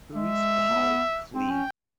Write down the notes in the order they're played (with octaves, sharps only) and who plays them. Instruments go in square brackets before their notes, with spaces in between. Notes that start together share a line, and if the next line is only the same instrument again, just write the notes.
[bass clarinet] G#3 [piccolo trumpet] E5
[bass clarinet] A#3
B3
[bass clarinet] C4 [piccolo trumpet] G5
[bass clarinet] C#4